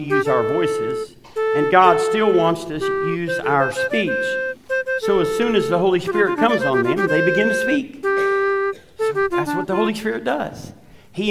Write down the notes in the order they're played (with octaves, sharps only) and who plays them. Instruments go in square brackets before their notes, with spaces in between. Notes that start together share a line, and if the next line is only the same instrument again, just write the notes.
[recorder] G4
A4
A4
A4
G4
C5
A4
C5
C5
D5
C5
C5
C5
A4
G4
F4
F4
D4
D5
C5
G4
F4
G4
C5
G4
A4
G4
F4
D4
F4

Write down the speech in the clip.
use our voices, and God still wants to use our speech. So as soon as the Holy Spirit comes on them, they begin to speak. So that's what the Holy Spirit does. He